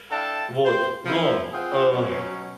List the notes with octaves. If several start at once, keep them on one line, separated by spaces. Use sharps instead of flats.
D4 E4 A4 F5 G5 A5
C5 G5
F3 E4
C4 F4 G#4 C5 F#5 G5
B2 F#3 C#4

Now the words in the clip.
Вот, но э,